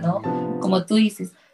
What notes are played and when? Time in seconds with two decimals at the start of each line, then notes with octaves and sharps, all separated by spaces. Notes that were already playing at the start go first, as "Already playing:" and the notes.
Already playing: A2
0.24 C3 F3 B3 D4 A5